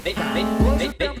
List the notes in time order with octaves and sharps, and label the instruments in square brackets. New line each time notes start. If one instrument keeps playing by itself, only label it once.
[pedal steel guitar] G#3 A3 C4 D5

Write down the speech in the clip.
que tá. Hoje o tempo